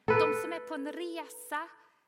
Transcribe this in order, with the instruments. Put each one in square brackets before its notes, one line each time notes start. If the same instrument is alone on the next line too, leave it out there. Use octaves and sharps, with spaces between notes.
[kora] A4 B4